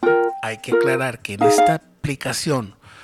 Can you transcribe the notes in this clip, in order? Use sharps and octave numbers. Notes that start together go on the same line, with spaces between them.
F4 A#4 G5
F4 A#4
D#4 G#4 F5
F5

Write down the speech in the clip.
hay que aclarar que en esta aplicación,